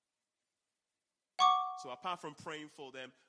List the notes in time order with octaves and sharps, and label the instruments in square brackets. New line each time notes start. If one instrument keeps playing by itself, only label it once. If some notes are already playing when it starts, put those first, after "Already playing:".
[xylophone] F#5 C#6 D6